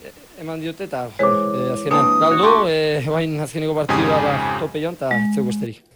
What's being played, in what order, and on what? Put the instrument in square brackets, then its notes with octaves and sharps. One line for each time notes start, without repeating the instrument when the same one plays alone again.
[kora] E3 [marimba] G#3 G#4 C5 [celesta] C#5 D6
[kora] E3 C4 [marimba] A#3 D4 A5 [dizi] D#6
[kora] F#4 C#5
[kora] A3 F#4 G4 [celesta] C6 C#6
[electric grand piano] F2 G#2 C#3 G4 G#5 D#6
[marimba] G#3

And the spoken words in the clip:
eman diote, eta bueno, e, azkenean galdu, e, bain azkeneko partidura ba, tope joan, eta etzeko esterik.